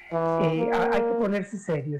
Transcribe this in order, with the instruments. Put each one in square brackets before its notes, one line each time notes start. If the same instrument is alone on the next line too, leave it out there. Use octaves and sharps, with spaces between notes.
[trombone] E3
A#3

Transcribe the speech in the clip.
eh, ha- hay que ponerse serio.